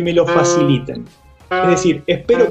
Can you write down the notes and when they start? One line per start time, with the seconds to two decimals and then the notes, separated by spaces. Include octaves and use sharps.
0.27 F3
1.51 F#3
2.33 F3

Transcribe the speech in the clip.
me lo faciliten. Es decir, espero